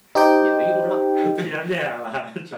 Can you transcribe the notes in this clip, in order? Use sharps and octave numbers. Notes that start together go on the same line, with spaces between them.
D#4 G4 C5 G5